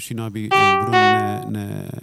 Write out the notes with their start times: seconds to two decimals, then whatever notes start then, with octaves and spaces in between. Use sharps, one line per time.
0.51 G4
0.93 F#4